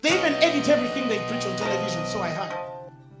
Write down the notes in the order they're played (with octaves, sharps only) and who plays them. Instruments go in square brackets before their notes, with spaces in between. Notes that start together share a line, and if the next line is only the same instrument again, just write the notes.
[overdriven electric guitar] F#3 B3 [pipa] C#4 D#4 F#5 [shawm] D#5
[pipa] F3 A#5
F3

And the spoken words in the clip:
They even edit everything they preach on television, so I heard.